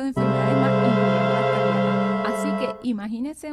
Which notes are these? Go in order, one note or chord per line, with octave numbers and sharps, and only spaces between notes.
C3 G3 A3 G#4 C5 E5 F5 B5